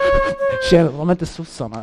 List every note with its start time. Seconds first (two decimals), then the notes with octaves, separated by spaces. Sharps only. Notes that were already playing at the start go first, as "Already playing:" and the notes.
Already playing: C#5
0.39 C#5
0.51 C5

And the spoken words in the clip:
Känner de inte sossarna?